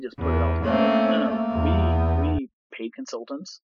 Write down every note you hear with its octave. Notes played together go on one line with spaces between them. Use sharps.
E2
A3 A#3 C4 C#4
A#3
E2 B3